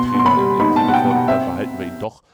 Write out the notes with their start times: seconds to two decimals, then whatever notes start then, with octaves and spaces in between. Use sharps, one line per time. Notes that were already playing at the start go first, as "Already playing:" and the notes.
Already playing: B2 C6
0.14 B2 C6
0.26 B5
0.37 G3
0.60 D#4 B5
0.76 A5
0.82 B2
0.88 F#5
0.94 G5
1.05 B2
1.11 F#5
1.28 C4 E5